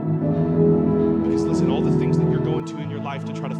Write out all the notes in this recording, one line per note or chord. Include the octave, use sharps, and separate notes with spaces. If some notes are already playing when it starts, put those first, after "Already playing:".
Already playing: G#1
E2 D4
G#3
E4
B3
F#3
D3
B2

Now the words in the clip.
Because listen, all the things that you're going to in your life to try to